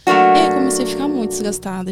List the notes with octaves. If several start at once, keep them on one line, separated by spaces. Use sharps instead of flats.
F#3 A3 A#3 D4 F#4